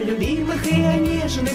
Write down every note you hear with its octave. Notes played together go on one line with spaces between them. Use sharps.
E2
F2
G3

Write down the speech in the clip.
любимых и о нежных